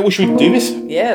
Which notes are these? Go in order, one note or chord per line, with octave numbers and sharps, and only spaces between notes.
A#3
D#4
B3
F4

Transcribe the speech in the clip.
well, should we do this? Yeah,